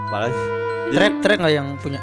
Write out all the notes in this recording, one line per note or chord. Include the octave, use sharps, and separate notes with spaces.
A#4
D4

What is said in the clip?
palanya. Trek trek nggak yang punya?